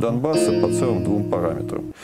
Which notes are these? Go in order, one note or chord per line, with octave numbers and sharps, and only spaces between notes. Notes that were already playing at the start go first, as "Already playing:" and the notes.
A2 F3 D#4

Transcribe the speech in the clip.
Донбасса по целым двум параметрам.